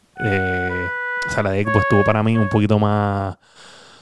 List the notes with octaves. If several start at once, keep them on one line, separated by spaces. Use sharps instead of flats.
F#5
B4
C#5
C#5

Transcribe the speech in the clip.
eh, o sea, la de Xbox estuvo para mí un poquito más,